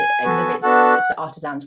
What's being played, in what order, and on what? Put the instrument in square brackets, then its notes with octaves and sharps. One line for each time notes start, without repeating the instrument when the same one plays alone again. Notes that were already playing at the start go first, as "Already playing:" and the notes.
Already playing: [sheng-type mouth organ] G#5
B3 F#4 A4
B3 D4 F#4 A4 F#5